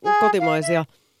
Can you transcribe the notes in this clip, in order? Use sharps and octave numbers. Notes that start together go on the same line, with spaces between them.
G#4
F5
E5